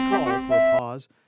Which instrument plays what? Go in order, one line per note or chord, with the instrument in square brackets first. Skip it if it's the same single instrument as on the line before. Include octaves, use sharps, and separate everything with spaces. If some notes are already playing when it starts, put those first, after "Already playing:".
Already playing: [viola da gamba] C4
[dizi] G4
F#4
G4
E5